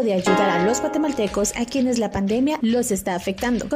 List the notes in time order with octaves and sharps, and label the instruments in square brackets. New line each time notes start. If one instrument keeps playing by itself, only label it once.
[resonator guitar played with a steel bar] C#4 D#4 F#4 G#4 C5